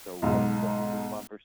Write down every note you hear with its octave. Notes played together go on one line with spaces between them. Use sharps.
B1 G#2